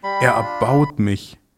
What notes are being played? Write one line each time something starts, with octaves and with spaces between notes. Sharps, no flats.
G3 B5
D4 F4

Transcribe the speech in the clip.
er erbaut mich,